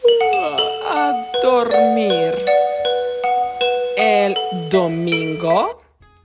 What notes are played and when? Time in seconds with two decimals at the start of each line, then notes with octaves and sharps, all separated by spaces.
0.08 F#7
0.21 F#5
0.33 E7
0.58 A4 F#7
0.96 F#5
1.34 B4
1.71 D5 F#5
2.10 B4
2.47 D5 F#5
2.85 B4
3.24 F#5
3.61 B4 E7
3.99 F#5
4.36 A4
4.74 E5
5.12 A4 D7
5.50 E5